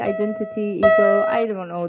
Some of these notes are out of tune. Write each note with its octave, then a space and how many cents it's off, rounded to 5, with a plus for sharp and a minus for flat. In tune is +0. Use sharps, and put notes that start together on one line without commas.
E5 -35
E5 -40